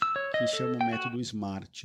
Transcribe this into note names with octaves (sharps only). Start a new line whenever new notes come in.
E6
C#5
D#5
A4
G5
F#4